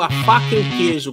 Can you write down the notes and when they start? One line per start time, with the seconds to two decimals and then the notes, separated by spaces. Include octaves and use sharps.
0.10 C#3
0.23 B2
0.35 C#3
0.56 C#3
0.72 B2